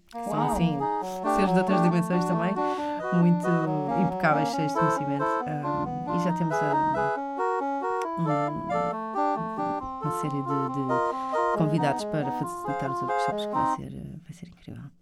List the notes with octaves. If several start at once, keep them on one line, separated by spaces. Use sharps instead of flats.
A#3
D#4 G#4
A#3
D#4 G#4
F#3
A3 D4 G4
F#3
A3 D4 G4
A3
D4 F#4
A3
D4 F#4
D4
F#4 B4 D#5
D4
F#4 B4 D#5
F#3
A#3 C#4
F#3
A#3 C#4
C#4
E4 A4 C5
C#4
E4 A4 C5
B3
D4 F4
B3
D4 F4
D#4
G#4 B4 E5
D#4
G#4 B4 E5
C#4
F#4 A#4
C#4
F#4 A#4
E4
A4 D5 F5
E4
A4 D5 F5
A3
D4 G4
A3
D4 G4
C4
F4 A4
C4
F4 A4
C4
F4 A#4 D#5
C4
F4 A#4 D#5
G#3
B3 D#4
G#3
B3 D#4
F4
G#4 C5 F5
F4
G#4 C5 F5
G#3
C4 D#4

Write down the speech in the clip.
que são Uau. assim, seres de outras dimensões também, muito impecáveis, cheios de conhecimento. Um, e já temos um, um- uma série de, de convidados para facilitar os workshops que vai ser, eh, vai ser incrível.